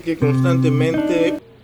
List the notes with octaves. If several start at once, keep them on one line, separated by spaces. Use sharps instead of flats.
C3
D4 D#4